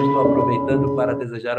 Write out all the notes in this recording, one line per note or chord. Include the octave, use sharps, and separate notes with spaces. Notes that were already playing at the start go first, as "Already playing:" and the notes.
Already playing: C#3 B5
C#4
C#3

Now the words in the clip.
estou aproveitando para desejar